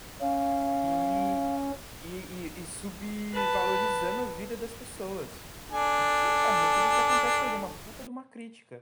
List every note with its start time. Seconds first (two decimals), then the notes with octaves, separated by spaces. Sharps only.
0.21 C#4 F5
3.33 B4 A5
5.72 D4 A4 G#5